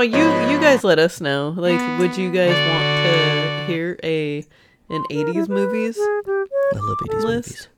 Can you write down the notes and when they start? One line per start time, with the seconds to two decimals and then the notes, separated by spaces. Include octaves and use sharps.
0.13 G#2 F3 B3 C#5 D#5 B5
1.66 B3
2.45 D3 F#4 D5
4.91 C6
5.14 A#4
5.34 E4
5.50 B4
5.97 G#4
6.26 G4
6.52 C#5
6.80 D6
7.07 A4